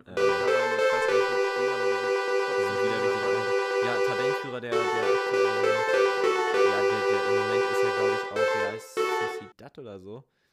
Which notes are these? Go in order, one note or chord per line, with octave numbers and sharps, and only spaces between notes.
G4 B4
A4 C5
A4 C5
G4 B4
F#4 A4
G4 B4
G4 B4
A4 C5
C5
G4 B4
F#4 A4
G4 B4
A4 C5
F#4 A4